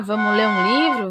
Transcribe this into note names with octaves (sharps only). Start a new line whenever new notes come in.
F#5 C6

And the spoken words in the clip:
Vamos ler um livro?